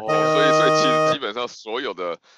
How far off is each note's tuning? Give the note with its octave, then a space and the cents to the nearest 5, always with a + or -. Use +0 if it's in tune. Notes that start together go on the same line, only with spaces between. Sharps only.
D#3 +5 D#5 +0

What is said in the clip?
哦，这个、所以所以其实基本上所有的